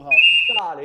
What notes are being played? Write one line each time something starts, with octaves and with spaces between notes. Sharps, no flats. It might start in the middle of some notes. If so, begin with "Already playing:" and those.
D#7
E7
F7